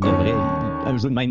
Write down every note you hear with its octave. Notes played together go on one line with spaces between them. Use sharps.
D#2 D3 C#4 C#6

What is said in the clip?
de vrai, un jeu de même